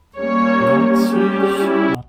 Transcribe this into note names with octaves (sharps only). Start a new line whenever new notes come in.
G3 A#3 C#4 C#5
G3 C#4 G4
E4